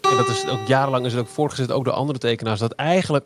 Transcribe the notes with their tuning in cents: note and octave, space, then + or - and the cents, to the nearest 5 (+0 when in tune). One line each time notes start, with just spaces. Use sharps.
G4 -20